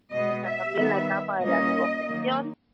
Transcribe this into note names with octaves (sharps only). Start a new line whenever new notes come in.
B2 G#3 B3 D#5
E5
D#3 G3 B3
A#2 G3 A#3 C#4 D#5
D#3 F#3 A#3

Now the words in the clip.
Está también la etapa de la negociación,